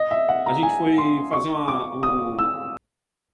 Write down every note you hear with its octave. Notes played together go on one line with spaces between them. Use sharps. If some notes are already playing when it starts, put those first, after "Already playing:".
Already playing: D#5
E5
F#5
A#5
G#5
C6
C#6
D6
D#6
E6